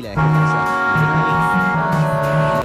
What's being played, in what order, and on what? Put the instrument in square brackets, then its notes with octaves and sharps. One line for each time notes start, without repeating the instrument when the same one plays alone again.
[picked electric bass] D#3 [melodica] A#3 C#4 F#4 A#4
[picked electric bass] D#3
E3
E3
F#3
[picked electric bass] E3 [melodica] F#3 A3 D4
[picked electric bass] D#3
D3
D#3